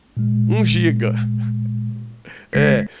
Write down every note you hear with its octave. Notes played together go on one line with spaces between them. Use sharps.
A#2 G#3
G1 C#3 G#3 G#6 A#6 B6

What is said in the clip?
1 giga. É,